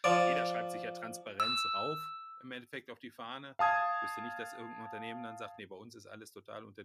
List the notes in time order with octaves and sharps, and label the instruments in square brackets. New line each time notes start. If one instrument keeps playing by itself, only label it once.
[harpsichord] F3 D5
[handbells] E6
[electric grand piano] F5 A5 D#6 G#6